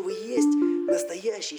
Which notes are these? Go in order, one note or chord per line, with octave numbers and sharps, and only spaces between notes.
A4
D4
F4
D5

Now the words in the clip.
вы есть настоящий